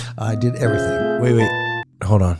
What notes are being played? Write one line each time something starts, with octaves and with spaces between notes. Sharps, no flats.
B3 D#5
C#4 F4 G#4 C5 E5 G6
A3 C4 F4
A#2 F4 B4 D#5 A5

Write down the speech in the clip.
I did everything. Wait, wait, hold on.